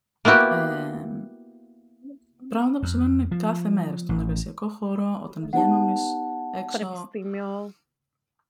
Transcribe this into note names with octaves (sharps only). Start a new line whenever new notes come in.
A#3 B3 E4 F#4 G4
F2
F3
A1
B3 D#4 G4 F#5 A5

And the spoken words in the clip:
Ε, πράγματα που συμβαίνουν κάθε μέρα στον εργασιακό χώρο, όταν βγαίνουν έξω. Πανεπιστήμιο.